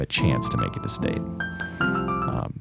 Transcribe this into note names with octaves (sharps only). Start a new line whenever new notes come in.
B1 A2 E3 A3 B5
C6
D6
E6
F2 E3 A3 C4
G6
G6
C2 C3 F3 F6
E6
D6
E6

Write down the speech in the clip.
a chance to make it to state. Um,